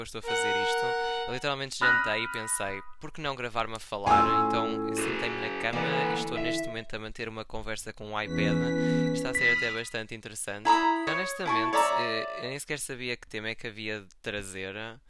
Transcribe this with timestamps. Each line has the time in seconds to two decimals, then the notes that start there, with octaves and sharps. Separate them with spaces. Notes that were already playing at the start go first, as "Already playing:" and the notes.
0.23 A#4 F#5
1.81 B5 D#6 F6 F#6 A#6
4.06 A2 C#4 F4 G#5 E6
4.98 F#4 G#4
5.73 D3 E3 A#3 B4 D5
6.37 E5
8.24 E2 C#4 B4 B6
9.35 B5 D#6 F6 B6
10.65 E4 A#5 B5 D#6
11.07 C#5 D#6
11.46 E4 A5 C#6
11.73 C#5 D5 E5 A#5